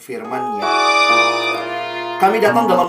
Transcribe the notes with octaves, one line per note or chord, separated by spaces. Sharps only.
G#4
E4 F#4 G#4 D5 D6 D#6
A#2
F4 F5
B2 C#4